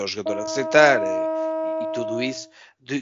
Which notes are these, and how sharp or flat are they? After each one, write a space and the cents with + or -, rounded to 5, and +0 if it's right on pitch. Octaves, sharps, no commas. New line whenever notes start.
D#4 +45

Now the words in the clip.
ao jogador aceitar é, e, e, tudo isso, de,